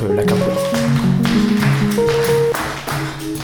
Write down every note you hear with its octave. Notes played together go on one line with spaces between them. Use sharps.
G#4
F#3
C#5
C#5
A#3
C#3
F#3
A#3
G#3
G#3
C#3
G#3
A#4
A#4
A#4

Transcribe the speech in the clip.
la capoeira.